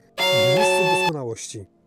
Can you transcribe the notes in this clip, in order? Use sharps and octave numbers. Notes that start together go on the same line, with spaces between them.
F#3 F5
A5